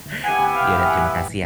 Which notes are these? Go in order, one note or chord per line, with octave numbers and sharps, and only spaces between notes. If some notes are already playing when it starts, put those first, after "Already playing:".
B3 E4 G4 F#5 G#5
F5 G5
F#5 G#5